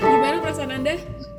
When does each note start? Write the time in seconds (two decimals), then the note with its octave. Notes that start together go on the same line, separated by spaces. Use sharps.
0.02 G2 A4 E5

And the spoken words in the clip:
Gimana perasaan anda?